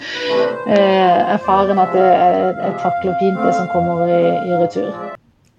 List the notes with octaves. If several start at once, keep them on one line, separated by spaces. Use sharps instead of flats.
B4
C3 E3 A3 D4
C5
A2
F3 G#3
E2 D5
E5
C3 F3 G#3
F5
F2 E5
F5
C3 F3 G#3 E5
F5
F2
D3 A3 C4
F2
C3 G#3
G#2
D5
F3 G#3 C4
E5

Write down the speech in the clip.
uh, erfaren at jeg, jeg, takler fint det som kommer i, i retur.